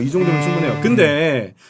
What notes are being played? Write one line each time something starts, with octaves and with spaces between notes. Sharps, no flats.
D3 D4